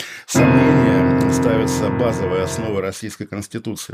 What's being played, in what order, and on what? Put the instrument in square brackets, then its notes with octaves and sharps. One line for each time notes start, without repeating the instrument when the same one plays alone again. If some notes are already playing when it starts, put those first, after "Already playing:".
[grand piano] G1 F2 C3 D#3 C7 D#7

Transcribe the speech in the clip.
сомнение менее ставится базовая основа Российской Конституции.